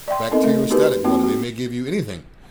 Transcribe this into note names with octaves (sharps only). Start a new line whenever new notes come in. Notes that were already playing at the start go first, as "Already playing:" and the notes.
D5 E5 G5 C6
B3 C4 D#4 A4 A#4 D#5
A3 A#4 E5
B3 D#4 F#4 G4 A#4 B4
A#3 C4 D#4 F4 F#4
F#4